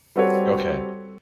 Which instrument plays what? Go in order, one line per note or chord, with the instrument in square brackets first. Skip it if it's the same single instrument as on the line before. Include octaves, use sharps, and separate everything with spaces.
[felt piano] G3 C4 F#4 A4 B4 C#5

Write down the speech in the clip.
OK，